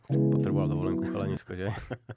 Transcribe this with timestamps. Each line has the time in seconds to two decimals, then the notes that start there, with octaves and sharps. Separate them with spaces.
0.09 C#3 E3 G#3 B3
0.46 D3 A3 E4
0.82 F#3 B3 E4
1.19 D3 A3